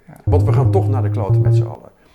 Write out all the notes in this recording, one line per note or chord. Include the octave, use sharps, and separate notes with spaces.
G#2
F#2
G#2
A#2
C3
G#2
A#2
A#2